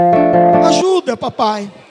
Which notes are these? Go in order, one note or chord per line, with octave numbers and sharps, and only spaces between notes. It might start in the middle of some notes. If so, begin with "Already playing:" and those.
Already playing: F3
A3 D4
F3
A3 D4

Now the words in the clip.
Ajuda, papai.